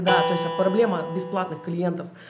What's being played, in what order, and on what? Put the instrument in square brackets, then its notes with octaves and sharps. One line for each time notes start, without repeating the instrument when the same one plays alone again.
[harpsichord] E3 G5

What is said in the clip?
да, то есть проблема бесплатных клиентов